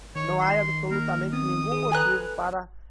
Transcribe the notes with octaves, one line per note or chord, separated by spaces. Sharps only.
D#3 C#5
C6
A#3 A#4
B3 C4 D#6
G#4
A4 B4 G#5 A#5 F#6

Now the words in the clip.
não há absolutamente nenhum motivo para